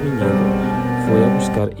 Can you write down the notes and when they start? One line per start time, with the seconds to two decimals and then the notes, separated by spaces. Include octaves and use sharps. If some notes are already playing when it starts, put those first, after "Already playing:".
Already playing: B2 G#4 A#4
0.21 G3 C4
0.64 B2
1.07 G3 C4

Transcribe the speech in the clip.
viñedo, fue a buscar